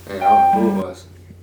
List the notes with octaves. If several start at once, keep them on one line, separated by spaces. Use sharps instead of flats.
G5
G3